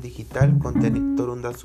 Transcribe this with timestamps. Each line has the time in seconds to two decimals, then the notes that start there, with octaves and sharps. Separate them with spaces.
0.41 C#3 E3 F3
0.60 D2
0.75 C3 A3 C#4 D4
0.93 C#4